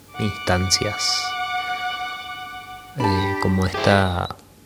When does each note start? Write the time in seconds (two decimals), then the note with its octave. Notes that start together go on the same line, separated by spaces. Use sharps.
0.11 F#5 D6
3.00 D4 G4 A5 B5
3.74 E4 G4 G#4 C5 E5